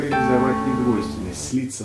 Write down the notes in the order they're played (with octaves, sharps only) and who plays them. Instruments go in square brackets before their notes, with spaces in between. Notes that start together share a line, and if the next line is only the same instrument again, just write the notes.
[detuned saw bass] D2 [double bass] A3 C#4 [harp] A4 G5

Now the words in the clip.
реализовать недвойственность, слиться